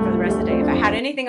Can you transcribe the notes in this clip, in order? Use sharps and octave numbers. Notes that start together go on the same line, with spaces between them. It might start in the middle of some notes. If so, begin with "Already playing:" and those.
Already playing: C2 G2 A3
F3
G3
D2 A3
A3
F3 C4
D4
F2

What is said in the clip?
for the rest of the day. If I had anything